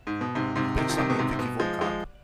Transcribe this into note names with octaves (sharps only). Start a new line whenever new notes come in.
G#2
B2
G#2 C3
G#2 C3
C3 D#3
F3
C3 D#3
B2
G#2 C3
C3
B2
F3 G#3
F3 G#3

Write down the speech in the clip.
um pensamento equivocado,